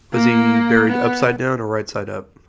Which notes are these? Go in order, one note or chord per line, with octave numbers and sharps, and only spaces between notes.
A#3
B3